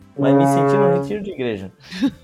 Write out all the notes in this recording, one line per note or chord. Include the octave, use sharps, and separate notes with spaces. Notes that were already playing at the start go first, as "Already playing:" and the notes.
C#3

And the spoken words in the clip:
mas me senti num retiro de igreja.